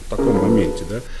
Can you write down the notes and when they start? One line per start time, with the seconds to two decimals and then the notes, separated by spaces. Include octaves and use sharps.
0.18 C#3 G#4 A#4
0.34 F#3 A4 B4